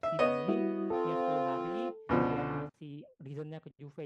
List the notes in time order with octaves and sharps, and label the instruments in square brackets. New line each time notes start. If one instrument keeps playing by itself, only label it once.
[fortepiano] E5
B3 C#5 D#5
[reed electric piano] G3 E4 F#4
[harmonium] C4 F4 [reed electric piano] A4
[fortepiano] C#2 B2 F3 [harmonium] D3